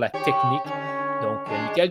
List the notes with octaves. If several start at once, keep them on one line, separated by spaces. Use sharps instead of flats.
G4 C#5
D3 C#4
F#2 G#3 D4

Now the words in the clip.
la technique. Donc, Michael